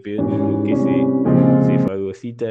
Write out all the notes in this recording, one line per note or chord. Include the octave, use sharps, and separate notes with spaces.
G#2 E3 G3 C#4
C3 E3 G3 C#4
A#2 C#3 F3 G#3 C4 F4